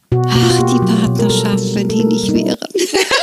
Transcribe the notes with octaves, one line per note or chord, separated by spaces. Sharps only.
B2 F#4
B2 F#4
F4
F#4
A#3 G4
F#3
B2
A#4
G3 A4
G3
A#3
A4
A#3 A#4
G3
D#4
E4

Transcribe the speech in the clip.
Ach, die Partnerschaft, wenn die nicht wäre.